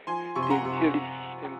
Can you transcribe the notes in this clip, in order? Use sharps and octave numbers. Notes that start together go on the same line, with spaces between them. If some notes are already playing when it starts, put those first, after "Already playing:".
F3 G#5 C6
C3 C#6
C6
F#5 A#5
C3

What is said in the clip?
den sicherlich den